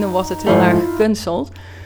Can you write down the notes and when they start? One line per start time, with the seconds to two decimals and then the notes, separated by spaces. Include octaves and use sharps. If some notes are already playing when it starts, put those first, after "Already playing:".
Already playing: D#4
0.47 G#2 F3 A3 E4
0.69 F4